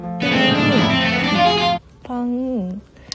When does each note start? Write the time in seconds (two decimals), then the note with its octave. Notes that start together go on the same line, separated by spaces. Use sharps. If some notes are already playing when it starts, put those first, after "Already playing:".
Already playing: F3 A3
0.22 B3
0.28 A3
0.32 E3 G#3 C4
0.48 B2 D3
0.55 D4
0.62 G#2 B2
0.72 D4
0.77 F2 A2 E4
0.90 C4
1.01 A3
1.12 B3
1.19 C4
1.24 D4
1.35 F4
1.46 G#4
1.58 F4